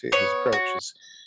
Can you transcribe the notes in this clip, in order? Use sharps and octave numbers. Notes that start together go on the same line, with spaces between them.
B3 C#5
F#4